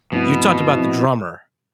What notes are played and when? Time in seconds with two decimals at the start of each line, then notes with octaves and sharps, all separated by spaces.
0.12 G2 B2 F3 A3 C4 E4
0.77 F3 C4 E4